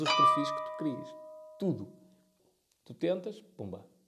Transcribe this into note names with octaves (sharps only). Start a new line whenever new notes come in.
D#5 B5 D6